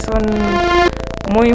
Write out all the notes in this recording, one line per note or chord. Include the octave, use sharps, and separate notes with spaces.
F4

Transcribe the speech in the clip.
son muy,